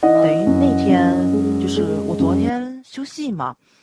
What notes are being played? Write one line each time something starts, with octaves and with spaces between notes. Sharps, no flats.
E3 D#5 F#5
F#2
F#2
G#3
G#3
F#2